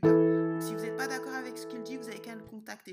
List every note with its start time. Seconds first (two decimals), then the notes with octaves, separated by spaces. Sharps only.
0.03 E3 E4 A4